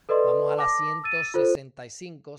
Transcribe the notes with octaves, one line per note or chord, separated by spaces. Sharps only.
A4 B4 D5 D#5 C6
A5 D6 A#6
E6 A6 D#7
F4 A4 C5